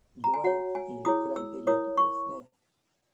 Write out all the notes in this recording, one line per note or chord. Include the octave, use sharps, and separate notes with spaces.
A#5
G#5
F#4 C#5 F#5
G#5
E4 G#4 C#5 D#6
E6
E4 A#4 C#5 D#6
C#6